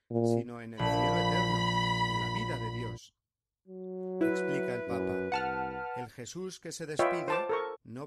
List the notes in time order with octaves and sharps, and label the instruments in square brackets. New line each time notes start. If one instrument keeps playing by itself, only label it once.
[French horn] A#2
[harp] A#1 [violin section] B5
[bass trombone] F#3
[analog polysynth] E4 [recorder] B4
[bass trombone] F#2
[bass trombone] C2 [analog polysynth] F#5 A5 F6
[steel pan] F4 B4 C#5 D#5 E5 G5
C5 A5 D6
A4 A#4 C#6